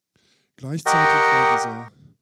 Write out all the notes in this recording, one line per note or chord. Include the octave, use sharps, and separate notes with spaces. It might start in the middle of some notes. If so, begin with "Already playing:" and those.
G4 A#4 D#5 F#5 G5 C#6